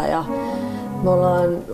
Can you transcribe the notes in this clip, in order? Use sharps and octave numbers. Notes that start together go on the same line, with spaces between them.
G#2 A#3 C#4
G#3 B3
F#2 C#3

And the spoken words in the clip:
ja me ollaan